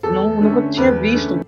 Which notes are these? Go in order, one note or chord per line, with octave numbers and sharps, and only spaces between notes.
E2 A4
D3 A3 C#4
E2 B4
D3 A3 C#4